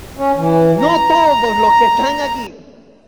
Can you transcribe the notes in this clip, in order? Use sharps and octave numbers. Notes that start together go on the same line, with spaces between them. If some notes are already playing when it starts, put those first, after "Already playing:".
C#4
E3
A#5